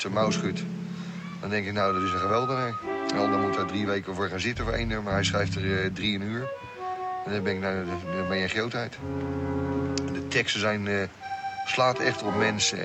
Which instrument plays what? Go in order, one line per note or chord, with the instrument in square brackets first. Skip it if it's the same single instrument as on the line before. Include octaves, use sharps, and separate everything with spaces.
[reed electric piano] C#3 F3 F#3 G#3 A3
[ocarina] D#6
[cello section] C#4 E4 G4
[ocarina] D6
[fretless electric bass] F1
D1 G2 E3 C#4
[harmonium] C#5
B4
F#4
F#4
C#3
A#4
F2
F4
C#5
[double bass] F2 C#3
[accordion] G5
E4 G4
F2 F#3 C4 D#4 G#4 B5
D#3